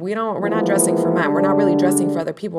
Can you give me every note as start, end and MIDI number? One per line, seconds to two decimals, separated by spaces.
0.41 1.18 52
0.41 1.18 53
0.41 1.18 56
0.41 1.18 58
0.41 1.18 59
0.41 1.18 64
1.22 2.19 50
1.22 2.19 55
1.22 2.19 56
1.22 2.19 62